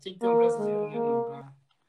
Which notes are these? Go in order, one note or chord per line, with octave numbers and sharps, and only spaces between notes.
A#3
G#3
A#3